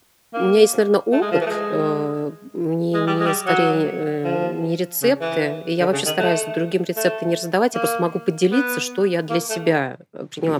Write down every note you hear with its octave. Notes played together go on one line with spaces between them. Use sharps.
A#3
A3
G#3
F3
E3
A3
G#3
G#3
G3
G#3
G3
F#3
F3
C#3
E3
D3
C#3
D#3
A3
A3
A#3
B3
A#3
A3